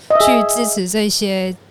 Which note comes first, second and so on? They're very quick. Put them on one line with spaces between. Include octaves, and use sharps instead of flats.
D#5 E5 G#4